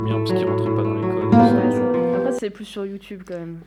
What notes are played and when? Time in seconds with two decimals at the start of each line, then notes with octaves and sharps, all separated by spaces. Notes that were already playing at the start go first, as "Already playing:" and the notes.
Already playing: A2 F#3
0.10 A3
0.29 F#3
0.47 A2
0.66 A2
0.84 A3
1.02 F#3
1.21 A2
1.32 A#3
1.39 B3 G4
1.58 D#4
1.76 A#3
1.94 F3
2.13 G4